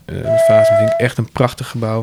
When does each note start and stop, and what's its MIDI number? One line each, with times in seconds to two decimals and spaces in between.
0.25 0.95 76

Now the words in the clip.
Eh de Fasum vind ik echt een prachtig gebouw.